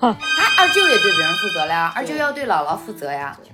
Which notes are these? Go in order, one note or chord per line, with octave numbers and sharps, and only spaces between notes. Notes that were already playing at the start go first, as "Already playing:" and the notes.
D#6 G6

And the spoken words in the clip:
哎， 二舅也对别人负责了呀，二舅要对姥姥负责呀，